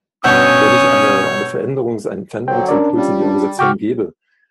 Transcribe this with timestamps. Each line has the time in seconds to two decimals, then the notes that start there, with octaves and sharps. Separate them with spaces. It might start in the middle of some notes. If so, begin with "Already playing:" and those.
0.24 G2 B2 C#4 C#5 F#5 D#6 E6 G6
2.48 D3 F#3 C5 G5
2.69 C#4 D4 A#4 D5
2.96 G3 C#4 F4
3.18 D4
3.59 C#3 F#4 G5 D6 F6